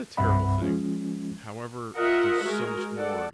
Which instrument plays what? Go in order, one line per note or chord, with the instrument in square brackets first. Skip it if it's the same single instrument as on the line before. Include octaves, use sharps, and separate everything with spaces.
[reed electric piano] C2 G2 C4 E5 F#5 B5
F3 G#3 C#4
[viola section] F4 A#4 D#5 E5 F#5
G#3 F#4 A#4
A4 D5 F#5